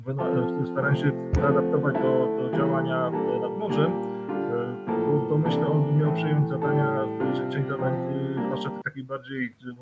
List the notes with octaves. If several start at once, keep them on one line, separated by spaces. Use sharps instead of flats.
F3 C4 F4 A4
C3 F3 A3
D3 F3 A3 C4
D3 A3 E4 A4
E3 G3 A#3 E4 A4
A#2 G3 A#3 D4 A4
A#2 G3 A#3 D4
D3 G3 D4 F4
A2 F3 A#3 F4 A4
C3 E3 A#3 D4 A4
A2 E3 A3
A2 G3 D4 A4
C3 G3 D4 F4
C3 F3 C4 G4
G3 A#3 D4